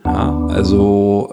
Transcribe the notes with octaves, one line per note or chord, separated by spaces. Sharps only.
D#2 B3 D4